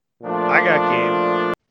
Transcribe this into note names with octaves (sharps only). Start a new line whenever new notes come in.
A#2 F3 A3 D4 F4